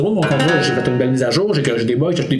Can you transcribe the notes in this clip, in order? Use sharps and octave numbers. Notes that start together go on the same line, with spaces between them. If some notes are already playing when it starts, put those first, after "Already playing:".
G#2
A2
C4
F#3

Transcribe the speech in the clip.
mon contrat, j'ai fait une belle mise à jour, j'ai corrigé des bugs, j'ai des